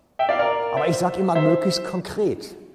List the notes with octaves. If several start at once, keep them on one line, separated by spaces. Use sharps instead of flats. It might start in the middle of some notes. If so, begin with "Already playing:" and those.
E5 G5
D5 F5
A#4 D5
C5 E5
C5 E5